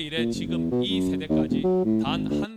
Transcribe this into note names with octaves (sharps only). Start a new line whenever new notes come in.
A#2
F#1
E2
B2
F#2
D#2
E1
F#3
A2
G#1
D2